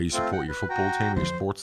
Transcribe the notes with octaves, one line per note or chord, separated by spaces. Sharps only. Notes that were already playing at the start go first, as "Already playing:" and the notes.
A3 C4 F4
F#5 G5
B4
F#4 G5 A#5
F2 F3 C5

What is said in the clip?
you support your football team or your sports